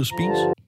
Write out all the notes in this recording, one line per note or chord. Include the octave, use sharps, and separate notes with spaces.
G2 D3 F3 A#5
A5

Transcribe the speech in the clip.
og spise.